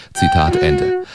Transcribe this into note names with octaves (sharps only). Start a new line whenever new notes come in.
G5
F#4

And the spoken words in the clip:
Zitat Ende.